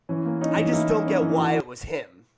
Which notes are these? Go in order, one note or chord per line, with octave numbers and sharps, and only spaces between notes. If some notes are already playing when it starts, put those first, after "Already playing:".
E3 C#4
A#3
C#4 D#4
E3
D#4
A#3 E4
E3
C#4
E3
E3 F#4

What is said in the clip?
I just don't get why it was him.